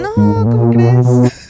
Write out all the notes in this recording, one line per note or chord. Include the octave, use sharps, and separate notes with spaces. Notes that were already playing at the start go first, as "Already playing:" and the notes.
G#2
G#2
A#2
A#2
B2
B2